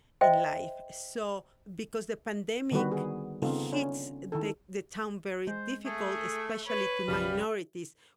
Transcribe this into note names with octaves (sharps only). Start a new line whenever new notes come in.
C5 D#5 E5 G5 C6
D3 D#3 G3 B3 F#4 B4
G#4
C#3 B3 C4 D#4 F4 A4
C#4 D4
D#3 E4 A4
G#3 C5
A3 G#4
B4 C#5
B1 F#2 C#3 G3 F5